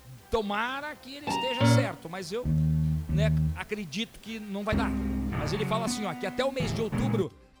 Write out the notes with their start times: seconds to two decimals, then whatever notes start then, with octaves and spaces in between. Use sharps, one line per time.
1.27 A5 A#5
1.60 A#2 C#4
2.45 D#2
3.09 D#2
4.72 C2 G#2 C4
5.31 D#1 A#1 F#2 A2
5.52 C#3 F3 F#3
5.87 B3
6.60 D1 A2 E3
6.92 A#2 C#3 E3 G#3